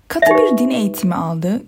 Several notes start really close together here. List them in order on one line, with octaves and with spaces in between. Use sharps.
E5 D#4 G4 B4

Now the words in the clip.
Katı bir din eğitimi aldı.